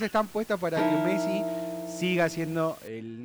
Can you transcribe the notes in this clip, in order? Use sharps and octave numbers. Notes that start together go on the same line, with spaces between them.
F3 D#4 E4 A#4 C#5 E5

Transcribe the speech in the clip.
están puestas para que Messi siga siendo el